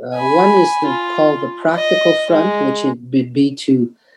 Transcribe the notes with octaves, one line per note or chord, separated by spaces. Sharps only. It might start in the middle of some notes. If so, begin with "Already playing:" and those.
G#5 B5
F4
D#5
G#3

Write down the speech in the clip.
Uh, one is the, called the practical front, which would be to,